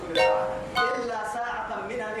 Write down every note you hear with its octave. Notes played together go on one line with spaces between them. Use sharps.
C5 D#5 F#5 A#5
F#5 C6 D#6 F#6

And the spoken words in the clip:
ساعة. إلا ساعة من